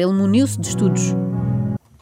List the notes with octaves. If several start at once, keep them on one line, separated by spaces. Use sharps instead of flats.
G#2
E2 B2 E3 F#3 B3 C#4
B1 E2 G#2 B2 G#3 C#4